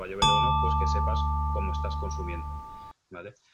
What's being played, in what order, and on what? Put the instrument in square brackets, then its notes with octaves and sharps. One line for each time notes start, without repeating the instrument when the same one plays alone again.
[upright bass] D2 [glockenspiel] A5 D6